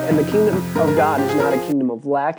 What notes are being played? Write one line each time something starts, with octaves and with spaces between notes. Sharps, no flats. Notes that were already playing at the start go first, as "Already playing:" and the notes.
Already playing: C3 D#4
F2
C3
F2
G#2 A#4
A#4
G#2 G#4
F3 G4
G#4
F3 A#4
G#4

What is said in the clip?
And the kingdom of God is not a kingdom of lack.